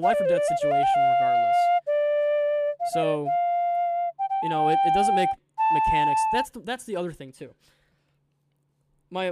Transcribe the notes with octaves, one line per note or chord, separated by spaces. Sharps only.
F5
D5
C5
D5
F5
D5
F5
G5
F5
D5
F5
F5
D5
F5
G5
G5
A5
G5
A5